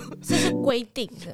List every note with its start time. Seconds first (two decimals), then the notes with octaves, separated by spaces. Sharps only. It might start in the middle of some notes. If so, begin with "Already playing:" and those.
Already playing: D3 F#3
0.29 A#2 F#3 B3 D4